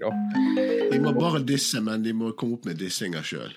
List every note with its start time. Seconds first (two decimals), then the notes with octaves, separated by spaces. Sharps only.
0.11 G#3
0.35 C4
0.46 D#4
0.57 C5
0.69 A#4
0.81 G#4
0.92 A#3
1.04 A#3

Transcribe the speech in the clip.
da. De må bare disse, men de må komme opp med dissinger sjøl.